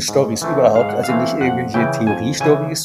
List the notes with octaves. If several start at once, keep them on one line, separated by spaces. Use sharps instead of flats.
G#2
E3 A3 C4
G#2 F5
F#5
F5
E3 A3 C4
F2 F#5
C#3 E3 G5
F2 G#5
C#3 E3 G#5